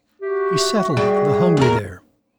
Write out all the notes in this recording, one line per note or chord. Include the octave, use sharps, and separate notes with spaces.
F#4 G4 E5
G3 G#4
E2 A#4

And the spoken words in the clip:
He settled the hungry there,